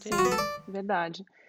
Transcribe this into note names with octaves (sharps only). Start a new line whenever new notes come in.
F4
F#4
B3
A4
D5